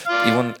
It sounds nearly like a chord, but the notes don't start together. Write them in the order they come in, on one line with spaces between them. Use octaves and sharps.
F5 F4 D5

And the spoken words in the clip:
и он,